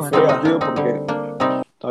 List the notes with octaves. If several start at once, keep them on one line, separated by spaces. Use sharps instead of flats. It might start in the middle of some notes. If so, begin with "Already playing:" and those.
Already playing: G4
D3 G3 C4 D#4
C4 D#4
A#3 D4
C4 D#4
D3 G3
A#3 D4
C3 G3 C4 D#4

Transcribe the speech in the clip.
en este partido porque está